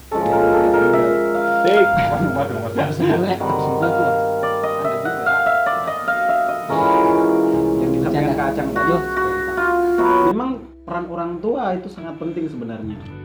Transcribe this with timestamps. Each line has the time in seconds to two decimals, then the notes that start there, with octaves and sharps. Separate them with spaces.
0.11 F3 G#3 C#4 A4
0.32 A#4
0.53 A4
0.73 A#4
0.93 E5
1.35 F5
1.77 F5
3.40 D#3 G3 C4 F#5
3.82 F5
4.43 D5
4.63 D#5
4.84 E5
5.05 F#5
5.26 F5
5.46 E5
5.66 D5
5.87 D#5
6.08 F5
6.29 E5
6.48 D#5
6.69 E3 G#3 C#4 F4 A#4
8.76 F#4
9.16 F#4
9.57 F4
9.98 F#3 B3 E4 F#4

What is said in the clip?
Biar lebih kelihatan muda tuh fake makasih makasih makasih tapi sebetulnya tapi sebetulnya tua. Anda juga. Tidak. Yang disampaikan. Kak Acang tadi. Tuh, supaya kita memang peran orang tua itu sangat penting sebenarnya.